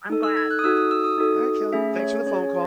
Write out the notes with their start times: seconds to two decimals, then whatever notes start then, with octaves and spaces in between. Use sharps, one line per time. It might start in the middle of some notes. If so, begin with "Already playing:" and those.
0.10 D#4 A4
0.23 E6
0.37 G#6
0.51 F#6
0.59 D#6
0.64 D#4 F#4 A4 E6
0.77 D#6
0.91 E6
1.04 D#6
1.18 D#4 F#4 A4
1.72 A3 C#4 G#4 E5
1.99 C#5
2.26 C#4 G#4 C#5